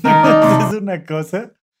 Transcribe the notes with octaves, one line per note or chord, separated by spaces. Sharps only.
D#3 A#4
D#4 D5
C3 D5